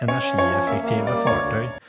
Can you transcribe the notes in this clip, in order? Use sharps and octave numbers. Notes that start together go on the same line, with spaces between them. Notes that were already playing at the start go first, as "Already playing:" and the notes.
Already playing: E5
C#4 C#5
C#4
F3 C#5
C#4
A#3 E5
A#3
F5
G3
D5
A#3
D2 C#5
D2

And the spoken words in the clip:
energieffektive fartøy